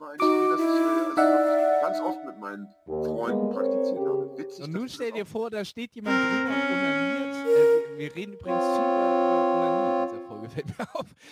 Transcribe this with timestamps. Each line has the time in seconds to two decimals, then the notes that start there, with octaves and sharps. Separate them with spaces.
0.20 D#4 F#4 D6
0.58 E4
1.17 D#4 D5 E5 F#5
2.88 D#2
3.25 G3 G#3 A#3 B3
3.55 C4 A#4 C5 C#5
3.96 C#3 G4
6.06 C4 A#4
6.48 C#4
7.46 A#4
8.46 C4 F4 C#5